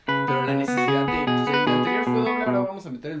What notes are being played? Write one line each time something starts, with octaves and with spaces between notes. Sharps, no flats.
C#3 B4
B3
C#3
B3
F#4
C#3 G#4
B3
B2 G#4
B3
B4
B2 G#4
B3
B2
B3
B2